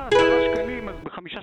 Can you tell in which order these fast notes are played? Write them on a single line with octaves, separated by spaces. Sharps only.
G#4 B4 E4